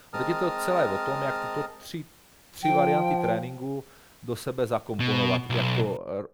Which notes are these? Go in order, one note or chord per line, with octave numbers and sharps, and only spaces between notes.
G#3 C4 A#4 A5 D#6 F6
F3 G5
B2
B1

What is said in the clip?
A teď je to celé o tom, jak tyto tři tři varianty tréninku do sebe zakomponovat, jak to